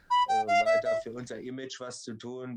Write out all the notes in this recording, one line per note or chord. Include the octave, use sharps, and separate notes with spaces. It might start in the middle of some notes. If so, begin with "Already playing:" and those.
B5
G5
F5
E5
E5